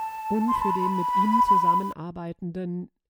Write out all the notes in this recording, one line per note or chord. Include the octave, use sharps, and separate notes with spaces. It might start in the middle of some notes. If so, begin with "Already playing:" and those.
Already playing: A5
C6
B5
A5
B5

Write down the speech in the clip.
und für den mit ihm zusammenarbeitenden